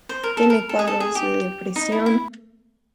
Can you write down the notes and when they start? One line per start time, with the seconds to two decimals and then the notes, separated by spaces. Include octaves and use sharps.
0.09 C5
0.23 A#4
0.37 A4
0.50 A#4
0.69 A4
0.79 G#4
0.87 A4
1.00 G#4
1.15 G4
1.76 D#4
1.92 E4
2.06 E4